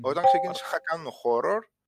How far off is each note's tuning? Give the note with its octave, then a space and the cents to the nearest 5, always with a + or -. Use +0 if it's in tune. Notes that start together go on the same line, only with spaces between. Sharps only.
C5 +30 G5 +10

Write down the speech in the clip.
Όταν ξεκίνησαν να κάνουν horror,